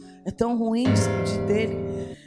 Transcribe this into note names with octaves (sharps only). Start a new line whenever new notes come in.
E2 G#2 G3 F5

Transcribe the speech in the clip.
É tão ruim despedir dele